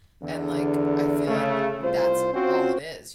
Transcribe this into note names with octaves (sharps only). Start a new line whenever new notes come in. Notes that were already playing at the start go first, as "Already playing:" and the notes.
E2 D3
C#3 A3
C2 F4 C5
C4 C#4 F4 F#4 C5